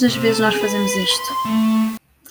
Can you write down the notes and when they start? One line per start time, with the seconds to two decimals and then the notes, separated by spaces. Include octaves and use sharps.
0.07 C3
0.28 A4
0.46 G#4
0.61 B4
1.11 C6
1.45 A3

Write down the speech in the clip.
das vezes nós fazemos isto.